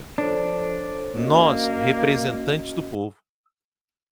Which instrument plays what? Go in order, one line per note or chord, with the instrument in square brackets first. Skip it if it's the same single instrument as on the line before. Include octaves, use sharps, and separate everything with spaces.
[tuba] F3 [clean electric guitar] D4 [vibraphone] A4 C5 C#5
[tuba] A#3 [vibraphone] C#4 F#4 D#5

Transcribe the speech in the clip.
Ó. Nós, representantes do povo.